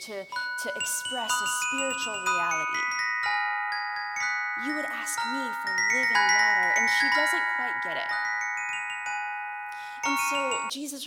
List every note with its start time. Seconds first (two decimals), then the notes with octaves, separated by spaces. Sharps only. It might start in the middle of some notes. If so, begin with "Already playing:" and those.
Already playing: C#7
0.32 B5 F#6
0.80 F7
1.05 F#7
1.29 B5 D#6 F#6 F7
1.46 F7
1.62 D#7
1.78 F7
1.91 F7
2.02 F7
2.14 F7
2.26 B5 D#6 F#6 D#7
2.51 C#7
2.74 B6
2.92 B6
2.99 A#6
3.23 G#5 B5 F6 A#6
3.72 G#6
3.96 G#6
4.16 C#7
4.20 B5 D#6 F#6 B6
4.70 A#6
5.18 A#5 F6
5.67 A#6
5.78 B6
5.90 C#7
6.03 A#6
6.15 G#5 B5 F#6 G#6
6.29 B6
6.39 A#6
6.63 B6
6.76 C#7
6.88 A#6
7.00 G#6
7.12 B5 F6 A#6
8.09 G#5 D#6 F#6 A#6
8.25 B6
8.41 C#7
8.57 D#7
8.69 D#7
8.73 F7
8.90 F7
9.06 G#5 B5 F#6 D#7
10.03 A#5 C#6 F6 C#7
10.19 D#7
10.35 F7
10.52 F7